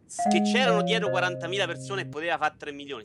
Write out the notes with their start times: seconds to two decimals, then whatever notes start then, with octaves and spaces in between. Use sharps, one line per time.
0.19 F5
0.25 G#3 D#5 F#5
0.65 F3 C#5 F5
1.06 C3 C5 D#5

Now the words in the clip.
che c'erano dietro 40.000 persone e poteva fare 3 milioni.